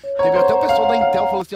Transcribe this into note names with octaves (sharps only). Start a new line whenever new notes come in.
C#5
C#5 F#5 A#5
C5 C#5
F#5 A#5
C#5 F5
F#5 A#5
C#5 F5
F#5 A#5